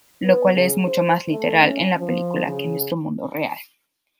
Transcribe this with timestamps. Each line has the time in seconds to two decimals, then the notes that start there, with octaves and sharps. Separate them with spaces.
0.24 B3
0.54 C#3
0.85 C5
1.30 A3
1.62 C#4
1.99 F3
2.45 C#3